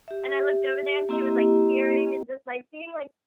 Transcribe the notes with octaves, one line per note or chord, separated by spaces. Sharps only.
G4 E5
A#3 C4 E4 G4 D#5 A#5